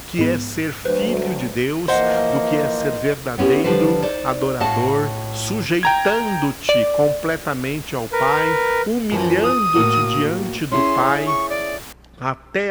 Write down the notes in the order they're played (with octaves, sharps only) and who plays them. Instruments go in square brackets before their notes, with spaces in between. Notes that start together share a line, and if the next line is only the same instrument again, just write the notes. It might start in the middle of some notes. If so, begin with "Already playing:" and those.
[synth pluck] G#2 B3
[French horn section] D2 F#3 [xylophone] B4 C5
[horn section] E3 F3 A#3 [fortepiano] C5 F#5 [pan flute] D#5
[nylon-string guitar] B3 C#4 E4 G4
D3 F3 G3 D4 B4 C5
D#4 C5 D5
A2 F#4 D#5 F5 A5
[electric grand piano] G5 A#5 G#6
[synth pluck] D5
[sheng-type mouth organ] A#4 B4
[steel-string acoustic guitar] F#2 E3 F3
[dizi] D#6
[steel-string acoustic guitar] A2 A#3 F#4
[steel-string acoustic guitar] C#4 E4 G#4 [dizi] C6
[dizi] C#6
D5